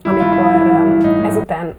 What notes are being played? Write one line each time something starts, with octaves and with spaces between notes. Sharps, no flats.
G2 E4
G2 F4
E4
G2
E3
E3
G2
A2 D#4
A2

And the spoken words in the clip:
amikor um, ezután